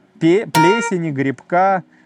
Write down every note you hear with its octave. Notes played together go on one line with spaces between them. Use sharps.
A#4